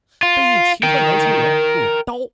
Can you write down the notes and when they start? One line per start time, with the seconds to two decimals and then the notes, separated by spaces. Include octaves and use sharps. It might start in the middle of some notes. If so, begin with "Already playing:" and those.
0.23 F4
0.83 A#4 G5